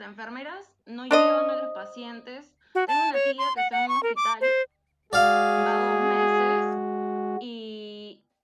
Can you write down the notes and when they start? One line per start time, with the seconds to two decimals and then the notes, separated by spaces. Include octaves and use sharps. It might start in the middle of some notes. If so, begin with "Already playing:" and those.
1.11 D4 C5 D#5
2.75 F#4
2.88 A5
3.13 C#5
3.38 C6
3.57 F#5
3.72 F#5
3.88 C#6
4.03 A#4
4.16 D6
4.41 C5
5.13 G#3 F#4 G#4 D5 F5